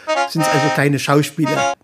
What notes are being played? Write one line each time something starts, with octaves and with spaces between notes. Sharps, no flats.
D#4
C#4 F4
C4 D#4
D#4
C#4 F4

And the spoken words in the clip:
sind es also kleine Schauspiele,